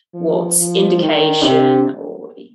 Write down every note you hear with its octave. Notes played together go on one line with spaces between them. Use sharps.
F3
F3
D#3
C3